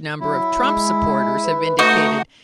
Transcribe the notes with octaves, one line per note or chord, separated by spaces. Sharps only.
F#3 E4
G#3
B4
A3 D#4 F#4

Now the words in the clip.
number of Trump supporters have indicated